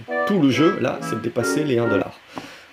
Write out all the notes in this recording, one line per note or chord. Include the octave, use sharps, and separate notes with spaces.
B3 E4 B4 D5
C#3 E3 A#3 E4
C#3 E3 A#3 E4
D3 G3 C#4 F#4 A#4
D3 G3 C#4 F#4 A#4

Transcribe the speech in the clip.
tout le jeu, là, c'est de dépasser les 1 dollar euh,